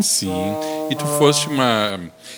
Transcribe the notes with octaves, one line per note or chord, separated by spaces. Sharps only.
D#3
D3